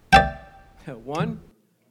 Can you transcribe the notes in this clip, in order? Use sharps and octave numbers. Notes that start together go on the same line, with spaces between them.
D5 E5 G5